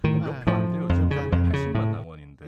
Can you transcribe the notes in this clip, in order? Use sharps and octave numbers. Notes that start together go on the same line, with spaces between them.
A2 D#3
A2 F3
F2
C#3
F2
C#3
A2